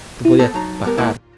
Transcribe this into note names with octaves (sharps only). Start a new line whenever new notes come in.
E4
B3 A4 C5 A5
F#3 D#4 A#5
G3 B3 A#4
G#3 A#3 E4